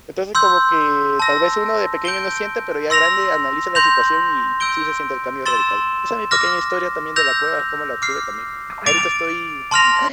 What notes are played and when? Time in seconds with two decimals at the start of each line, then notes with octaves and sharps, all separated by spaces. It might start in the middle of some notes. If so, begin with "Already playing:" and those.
0.35 C6 E6 G6
1.19 A5 E6 A#6
2.05 G6 D7 G7
2.90 C6 E6 A#6 F7
3.75 C6 G6 A#6 F7
4.60 E6 G6 D7 G7
5.46 C6 E6 A6 E7 G7
6.31 D6 F6 A#6
7.16 E6 G6 A#6 F7
8.02 D6 F6 C7
8.86 D6 A6 D7 F7
9.71 A5 C6 F6 A#6 F7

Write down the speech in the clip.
Entonces como que tal vez uno de pequeño no siente, pero ya grande analiza la situación y sí se siente el cambio radical. Esa es mi pequeña historia también de la cueva, cómo la obtuve también. Ahorita estoy,